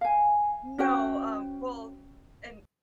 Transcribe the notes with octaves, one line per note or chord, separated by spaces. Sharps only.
F5 G#5
C#4 F#4 C5 G5